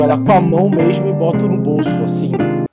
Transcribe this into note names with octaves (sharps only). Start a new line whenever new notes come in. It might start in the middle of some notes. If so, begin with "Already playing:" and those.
Already playing: A#2 C4
D3 G3
D#4
D3 G3 A#3 D4
C3 F3 G#3
D#4
C3 F3 G#3 D4 F4
G4
C3 D#3 G#3 D4 F4